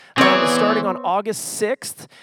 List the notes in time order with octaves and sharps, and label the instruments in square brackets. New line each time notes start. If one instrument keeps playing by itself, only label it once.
[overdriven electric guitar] E3 [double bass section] B3 [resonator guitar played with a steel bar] C4 C#5 [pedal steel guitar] G#4 D5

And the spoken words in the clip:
um, starting on August 6th.